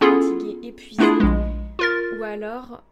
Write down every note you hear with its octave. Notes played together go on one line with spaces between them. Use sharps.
B3 C#4 E4 F4 G#4 A4
A3 B3 D4 E4 F4 G#4
A#1 G#3
F4 A#4 A6